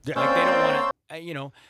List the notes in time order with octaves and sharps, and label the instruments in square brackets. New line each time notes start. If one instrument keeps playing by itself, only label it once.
[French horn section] A#3 C4 [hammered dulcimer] C#4 [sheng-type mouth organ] C5 E6 G6 [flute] D5